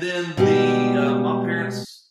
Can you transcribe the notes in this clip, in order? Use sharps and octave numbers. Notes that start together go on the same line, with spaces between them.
B2 G3 G#3 G4